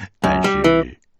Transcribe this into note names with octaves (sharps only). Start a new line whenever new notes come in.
F#2
G3
E3